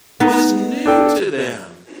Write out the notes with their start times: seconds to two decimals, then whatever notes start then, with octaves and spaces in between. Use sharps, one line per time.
0.20 B3 D#4
0.86 D4 A4 G5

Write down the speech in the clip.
was new to them.